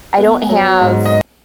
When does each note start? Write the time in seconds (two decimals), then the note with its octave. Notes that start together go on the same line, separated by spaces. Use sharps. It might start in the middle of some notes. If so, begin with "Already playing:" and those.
0.18 B3
0.49 F#3
0.80 G#2
1.05 D#5